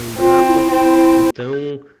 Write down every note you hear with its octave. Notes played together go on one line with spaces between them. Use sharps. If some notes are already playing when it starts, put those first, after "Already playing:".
C4 F4
E4
C4 E4